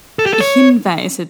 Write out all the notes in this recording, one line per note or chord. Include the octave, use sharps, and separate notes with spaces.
A4
G4
A4
C#5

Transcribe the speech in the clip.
Hinweise